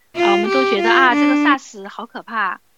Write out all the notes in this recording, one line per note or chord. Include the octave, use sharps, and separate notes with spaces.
F4
G4
F4
D4